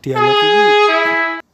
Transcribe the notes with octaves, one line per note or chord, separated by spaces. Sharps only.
G#4
E4